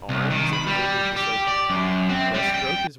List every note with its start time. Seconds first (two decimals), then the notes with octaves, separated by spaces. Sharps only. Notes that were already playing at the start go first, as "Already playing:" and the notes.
0.09 C2
0.30 D#3
0.53 B5
0.67 G3
1.16 G4
1.47 D5
1.70 F#2
2.09 C4
2.34 G3
2.54 G5